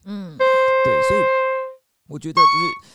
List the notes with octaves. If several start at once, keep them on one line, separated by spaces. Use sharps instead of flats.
C5
C#6